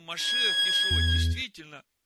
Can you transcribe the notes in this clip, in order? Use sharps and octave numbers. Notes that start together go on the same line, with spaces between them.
G#6
E2